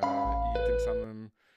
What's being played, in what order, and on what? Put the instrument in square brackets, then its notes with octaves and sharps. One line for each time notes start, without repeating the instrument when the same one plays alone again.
[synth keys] C#4 [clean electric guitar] F5 B5
[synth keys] A1
[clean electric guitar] B4